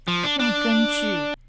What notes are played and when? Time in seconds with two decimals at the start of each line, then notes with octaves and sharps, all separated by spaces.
0.08 F3
0.24 D4
0.39 D4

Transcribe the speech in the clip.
要根据